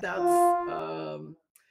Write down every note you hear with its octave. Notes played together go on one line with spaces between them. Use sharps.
F4